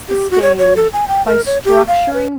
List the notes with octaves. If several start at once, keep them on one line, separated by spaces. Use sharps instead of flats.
G4
F#4
C#5
C#5
A4
G#5
G5
A#4
C#5
G4
F5
B4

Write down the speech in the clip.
the stage by structuring